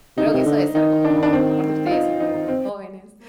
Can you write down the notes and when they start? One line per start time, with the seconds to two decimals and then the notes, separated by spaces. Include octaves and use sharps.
0.17 C3 D#4
0.26 D3
0.34 C3
0.46 D3
0.74 D#3 D#4
1.04 D4
1.23 D4
1.33 C4
1.86 F4
1.91 D#4
2.20 D#4
2.48 C4